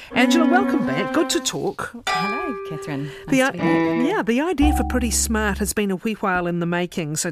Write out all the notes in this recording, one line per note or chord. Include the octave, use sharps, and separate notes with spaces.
B3 C#4
C4
G4 G#5
E3
C#2 D#4 F#5 G5